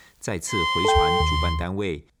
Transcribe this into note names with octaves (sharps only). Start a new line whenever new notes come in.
C6
A4 G5
D#2